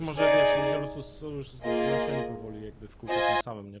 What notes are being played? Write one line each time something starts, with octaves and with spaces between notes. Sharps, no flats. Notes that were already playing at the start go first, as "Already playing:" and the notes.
D#4 G#4 D5 G#5
A#3 F4 G#4 D#5
F4 C5 D#5 G#5